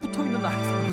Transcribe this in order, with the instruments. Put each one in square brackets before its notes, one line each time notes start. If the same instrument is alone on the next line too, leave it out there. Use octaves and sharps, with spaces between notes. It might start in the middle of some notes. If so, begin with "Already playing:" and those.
Already playing: [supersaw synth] A2 G3 D6